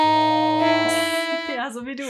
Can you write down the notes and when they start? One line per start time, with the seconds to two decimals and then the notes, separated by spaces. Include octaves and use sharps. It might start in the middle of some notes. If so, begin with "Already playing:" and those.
Already playing: D#4
0.61 E4